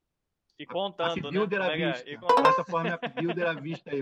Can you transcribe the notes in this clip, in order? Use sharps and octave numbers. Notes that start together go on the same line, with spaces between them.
B4
C#4
C5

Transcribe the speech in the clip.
E contando, App Builder né? À vista. E contando. Plataforma App Builder à vista aí.